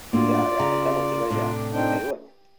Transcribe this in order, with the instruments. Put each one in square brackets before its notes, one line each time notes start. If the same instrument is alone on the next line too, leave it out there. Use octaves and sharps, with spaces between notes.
[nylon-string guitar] A2 [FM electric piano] A#3 D4 F#4 [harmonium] F4 [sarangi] D5
[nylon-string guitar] C#3 [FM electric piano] A#5
[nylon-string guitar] A2 C3 [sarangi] D4
[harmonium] C4 D4 D#4 [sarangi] G5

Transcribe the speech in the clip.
dạ, dạ, cảm ơn chị Bi ạ, em hiểu rồi.